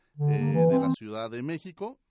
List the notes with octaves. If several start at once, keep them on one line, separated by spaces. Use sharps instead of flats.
D3
A#3
E3
C4